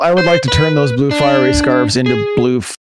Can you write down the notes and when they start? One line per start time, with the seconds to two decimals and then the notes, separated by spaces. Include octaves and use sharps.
0.18 C5
0.48 B4
1.11 D4
2.06 G#4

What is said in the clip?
I would like to turn those blue fiery scarves into blue